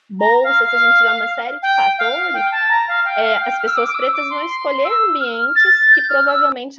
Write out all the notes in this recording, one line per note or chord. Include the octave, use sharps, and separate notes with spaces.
A#5
F5
F5
G5
F5
G5
A5
A#5
F5
G5
F5
G5
F6
E6
D6
D6
E6
D6
C6
C6
E6
F6
A6
G6
F6
E6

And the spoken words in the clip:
bolsa, se a gente tiver uma série de fatores, é, as pessoas pretas vão escolher ambientes que provavelmente